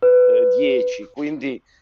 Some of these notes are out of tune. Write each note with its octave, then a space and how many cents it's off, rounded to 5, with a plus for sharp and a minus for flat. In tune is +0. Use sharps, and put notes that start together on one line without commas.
B4 +15